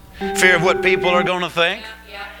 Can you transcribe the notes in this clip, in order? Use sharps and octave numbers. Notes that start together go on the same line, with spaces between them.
G3 G4
F#4
G3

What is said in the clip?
fear of what people are going to think.